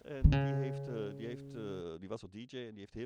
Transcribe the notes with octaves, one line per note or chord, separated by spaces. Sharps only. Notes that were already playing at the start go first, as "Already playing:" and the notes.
D3
C#3